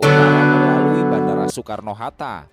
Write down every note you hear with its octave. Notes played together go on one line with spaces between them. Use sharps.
D3 F#3 B3